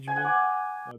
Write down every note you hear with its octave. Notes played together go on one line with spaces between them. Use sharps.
G#5
F#5
D6